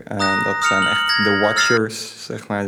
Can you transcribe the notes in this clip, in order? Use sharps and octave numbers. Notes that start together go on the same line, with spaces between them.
A#5 D#6 F#6 A#6
D#6 F6 C#7 F7
F#7
G#6 A#6
E6 F6 A6 C7